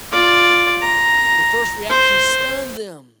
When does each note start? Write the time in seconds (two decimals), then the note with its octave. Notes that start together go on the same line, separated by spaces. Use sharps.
0.12 F4 D5
0.82 A#5
1.90 C5